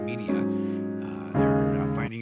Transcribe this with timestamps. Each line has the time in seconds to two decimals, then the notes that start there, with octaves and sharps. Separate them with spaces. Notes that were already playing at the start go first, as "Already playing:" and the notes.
Already playing: A#2 G#3 D#4 G#4
0.28 G#2 F#3 C#4
1.34 D#2 C#3 G#3 C#4 G#4